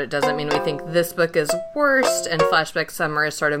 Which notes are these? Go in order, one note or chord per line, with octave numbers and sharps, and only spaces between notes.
B3 C5
F3 G3
E5
F3 D5 E5
F#4 A#4 C#5